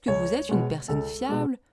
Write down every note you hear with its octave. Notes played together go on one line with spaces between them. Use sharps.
C#2 C#5
B2 G#3
C#2 A4
B2 G#3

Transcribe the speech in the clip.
que vous êtes une personne fiable,